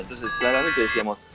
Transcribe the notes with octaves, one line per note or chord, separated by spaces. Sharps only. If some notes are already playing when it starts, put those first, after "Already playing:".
D6 G#6
B6 C#7 E7 F#7
C#6 F6 G#6 D#7
G6 A6 B6 D#7
C#6 G#6 C7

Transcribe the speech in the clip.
Entonces claramente decíamos,